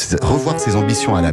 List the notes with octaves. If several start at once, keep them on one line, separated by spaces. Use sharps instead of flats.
C3
E3
G#4
C#4
G#4
C4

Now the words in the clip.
revoir ses ambitions à la